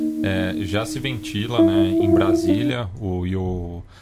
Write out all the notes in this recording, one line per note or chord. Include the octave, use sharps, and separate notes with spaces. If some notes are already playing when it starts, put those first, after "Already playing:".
Already playing: A#3 D#4
E4
F4
E4
D4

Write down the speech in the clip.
é, já se ventila né, em Brasília, o, e o